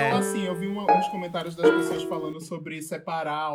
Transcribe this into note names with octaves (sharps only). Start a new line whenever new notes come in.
G3 A4
G#5
E4 F#4 A#4